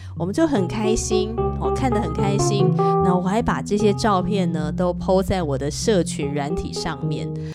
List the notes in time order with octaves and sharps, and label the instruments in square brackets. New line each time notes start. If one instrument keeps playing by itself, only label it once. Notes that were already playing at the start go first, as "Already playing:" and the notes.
Already playing: [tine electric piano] F#2
D#3
B2 G#4
F#4
C#2
F#4
C#2 G4
G4
B2
G#4
C#3 A4
F4
E3 F#4
G4
E2
E2
C3 G#4
F3
C2
C2
C3
F3
E2 G#4
G4
E2
G#4
D#3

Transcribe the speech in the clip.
我们就很开心，哦，看得很开心。那我还把这些照片呢，都 PO 在我的社群软体上面，